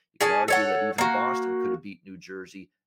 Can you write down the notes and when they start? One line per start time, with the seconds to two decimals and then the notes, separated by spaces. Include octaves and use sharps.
0.21 C#4 G#4 G#5 A5
0.48 A4 C#5 F#5
0.98 A#3 F#4